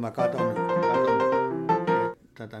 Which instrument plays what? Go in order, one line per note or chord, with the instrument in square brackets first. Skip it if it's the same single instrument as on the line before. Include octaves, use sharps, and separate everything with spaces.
[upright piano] F3 D5
F3 C5
F3 A#4
C5
F3
A#4
C3 C5
A#4
C3
C5
C3 A#4
E3
F3 A4
F3 A#4